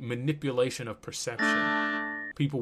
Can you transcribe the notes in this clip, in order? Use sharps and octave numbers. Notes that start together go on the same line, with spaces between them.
A3 D4 A6 A#6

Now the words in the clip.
manipulation of perception. People